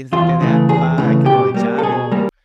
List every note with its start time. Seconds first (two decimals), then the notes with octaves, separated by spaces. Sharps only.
0.13 E2 F4
0.41 C#3 E3 A3
0.69 E2 G#4
0.98 C#3 E3 A3
1.26 B2 G4
1.54 G3 A#3
1.78 A4
1.83 B2 G#4
2.12 G3 A#3